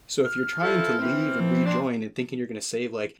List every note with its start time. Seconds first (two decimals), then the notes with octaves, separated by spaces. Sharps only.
0.24 F6
0.62 F3 E4 A4
0.99 E3 C4
1.40 F3
1.65 G#3 C4 D4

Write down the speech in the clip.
So if you're trying to leave and rejoin and thinking you're going to save like